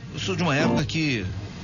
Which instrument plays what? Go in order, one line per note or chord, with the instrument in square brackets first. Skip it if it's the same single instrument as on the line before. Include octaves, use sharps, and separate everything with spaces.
[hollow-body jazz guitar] C3 F3 A#3 D4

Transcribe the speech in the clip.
Eu sou de uma época que